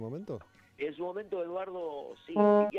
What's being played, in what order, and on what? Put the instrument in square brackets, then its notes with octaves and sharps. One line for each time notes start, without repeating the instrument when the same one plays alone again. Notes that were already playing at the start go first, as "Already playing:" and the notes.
[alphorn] G#3